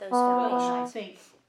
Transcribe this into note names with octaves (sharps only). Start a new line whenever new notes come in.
B3
B3